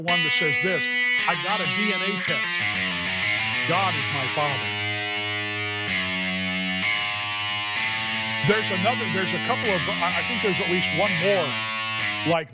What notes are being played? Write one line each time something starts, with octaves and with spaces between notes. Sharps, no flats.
B3
G#3
F3
F#3
F#3
A3
F3
G#2
F#2
F2
F#2
G#2
A2
B2
A2
G#2
F#2
G#2
A2
F2
F#2
A2
C#3
B2
A2
G#2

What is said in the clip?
one that says this I got a DNA test. God is my father. There's another, there's a couple of, I think there's at least one more like